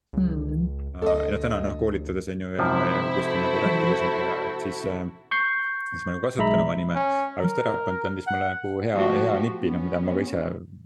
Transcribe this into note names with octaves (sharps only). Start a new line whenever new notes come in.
C#2
D2 A4 D#5
G#2 C3 F3 E4 C5
F#4 A4
C#6 G6 C7
B1 G#3 E5 A#5 B5 B6
C#4
A#4
F#5
F3 A3 F#4 G4
B3 C#4